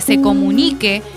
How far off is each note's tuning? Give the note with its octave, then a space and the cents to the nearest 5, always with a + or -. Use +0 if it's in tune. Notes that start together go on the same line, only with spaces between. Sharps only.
C#4 -20